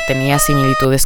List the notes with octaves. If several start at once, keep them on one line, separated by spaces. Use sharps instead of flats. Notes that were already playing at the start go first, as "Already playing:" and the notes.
Already playing: E5
D#5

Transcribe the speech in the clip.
tenía similitudes